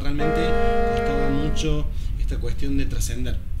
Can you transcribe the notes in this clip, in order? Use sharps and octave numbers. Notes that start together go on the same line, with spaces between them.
G#3 A#3